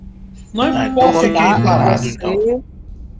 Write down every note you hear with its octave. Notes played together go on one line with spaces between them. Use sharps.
C4
E3
A#2